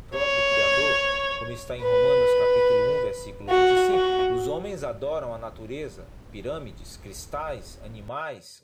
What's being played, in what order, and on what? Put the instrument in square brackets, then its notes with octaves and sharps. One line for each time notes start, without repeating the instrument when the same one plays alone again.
[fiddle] C#5
B4
F#4
F#4